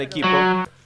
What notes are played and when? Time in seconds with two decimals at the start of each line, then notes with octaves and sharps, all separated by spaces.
0.24 F#3